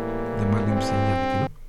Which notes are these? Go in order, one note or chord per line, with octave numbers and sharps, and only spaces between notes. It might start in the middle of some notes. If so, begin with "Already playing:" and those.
Already playing: A2 E3 G3 A#3
C4
G2 D3